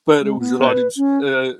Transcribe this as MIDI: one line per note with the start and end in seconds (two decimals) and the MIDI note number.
0.21 0.36 56
0.39 0.67 59
0.69 0.87 71
0.97 1.18 61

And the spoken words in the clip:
para os Jerónimos uh,